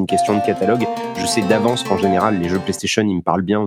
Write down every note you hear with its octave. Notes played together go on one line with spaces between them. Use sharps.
C3 F4
F3 D4
C4
C3
A#3
C4
A3 A#3
A#3
C3
A#3
F3
A3
C4
C3 A#3
A3 C4
A3
C3
A#3
G3 C4
D3
C4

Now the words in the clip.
une question de catalogue. Je sais d'avance qu'en général, les jeux PlayStation, ils me parlent bien.